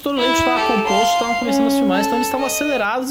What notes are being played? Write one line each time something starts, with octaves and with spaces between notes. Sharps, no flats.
E4
G4 A4
F5 C6
C#4
A4
D#5